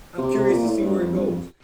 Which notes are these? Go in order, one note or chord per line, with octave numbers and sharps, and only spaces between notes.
C3
C3
A#2
A2
G2
F2
G2
F2